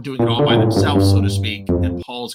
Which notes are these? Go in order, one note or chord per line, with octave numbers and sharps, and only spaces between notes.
A#2
D3
A#2
A2
G2
G2
F2